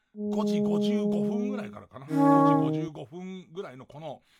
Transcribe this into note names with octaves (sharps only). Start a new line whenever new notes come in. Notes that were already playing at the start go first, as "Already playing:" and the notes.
G#3
D#3 C#4